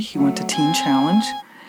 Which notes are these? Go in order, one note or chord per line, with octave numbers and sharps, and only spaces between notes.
F#3 A3
C4 G#5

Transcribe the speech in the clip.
He went to Teen Challenge,